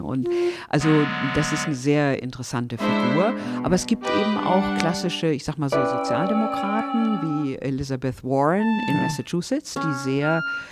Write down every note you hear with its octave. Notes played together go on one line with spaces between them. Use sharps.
F4
D3 F#3 G#3 B3
G#3 D4 E4 C5 E5
B2
G4 B4 D#5 D6
G3 D4 F#5
C#4 E4 B4 D5 G5 E6
A5
C#4 C#5
F6